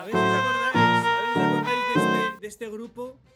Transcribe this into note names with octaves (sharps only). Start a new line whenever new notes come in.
A2 F#3 A3 C5
A#2 F3 A#3 A#4
A#4
D3 F#3 A3
B4
D#3 F#3 A3 C#4 C5